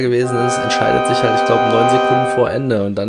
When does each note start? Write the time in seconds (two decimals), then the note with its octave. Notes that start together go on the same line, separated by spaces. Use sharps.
0.22 B3 C4 G4 D#5 F#5 G5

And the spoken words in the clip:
gewesen. Es entscheidet sich halt, ich glaube, neun Sekunden vor Ende und dann